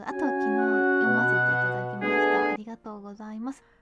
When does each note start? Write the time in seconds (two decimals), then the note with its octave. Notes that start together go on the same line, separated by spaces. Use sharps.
0.11 C#4 F#4 G#5
0.58 F#5
1.05 B2
2.02 A3 B3 D4 G#4